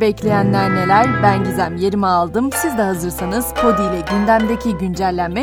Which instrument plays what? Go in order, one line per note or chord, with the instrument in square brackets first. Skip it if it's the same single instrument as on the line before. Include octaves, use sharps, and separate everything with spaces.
[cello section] D2 B2 E3
[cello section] D3 [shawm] E4
[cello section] B2 G#4
[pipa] D5 F5 A5
E3
B3 G#4 D5 D#5
F#3 C6
B4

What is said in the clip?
bekleyenler neler? Ben Gizem yerimi aldım. Siz de hazırsanız Podi ile gündemdeki güncellenme